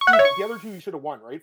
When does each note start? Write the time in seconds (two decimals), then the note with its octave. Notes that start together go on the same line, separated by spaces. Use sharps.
0.01 C#6
0.07 F#5
0.13 E5
0.19 C#5
0.25 C#6